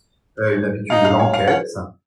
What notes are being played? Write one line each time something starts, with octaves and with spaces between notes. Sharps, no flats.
D#4 F5
F5
C#5
F5
C#4 F#5